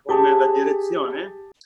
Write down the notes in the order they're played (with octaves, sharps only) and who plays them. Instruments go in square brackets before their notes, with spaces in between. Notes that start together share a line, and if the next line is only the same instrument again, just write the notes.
[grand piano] G4 G#4 A5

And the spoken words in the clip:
con la direzione